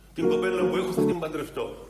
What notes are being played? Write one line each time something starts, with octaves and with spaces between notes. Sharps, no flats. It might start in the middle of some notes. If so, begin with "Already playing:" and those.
F#3 A#3 F#4 A#4
F#3 A#3 F#4 A#4
D3 F#3 A3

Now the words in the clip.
Την κοπέλα που έχω θα την παντρευτώ.